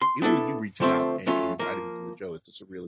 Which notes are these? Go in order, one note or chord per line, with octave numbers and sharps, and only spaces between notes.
C6
B3 D4 E4 A4
D3 F3 A3 C4
F#3 A3 C#4 F4
F3 A#3